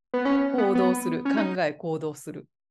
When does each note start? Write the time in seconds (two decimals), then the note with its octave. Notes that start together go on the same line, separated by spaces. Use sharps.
0.14 B3
0.25 C#4
0.58 B3
0.75 B3
1.25 C#4
1.37 D#4